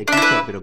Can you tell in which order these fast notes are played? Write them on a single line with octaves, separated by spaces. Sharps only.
D4 E5 E4 B4